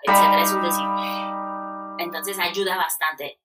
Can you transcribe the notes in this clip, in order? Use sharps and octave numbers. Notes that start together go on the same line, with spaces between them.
G3 D#4 F5 B5